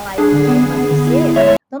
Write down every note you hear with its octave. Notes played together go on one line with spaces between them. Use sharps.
D4 G#4
D3
B3
B3
B3
D3
E4
E4
G#3 C#5 E5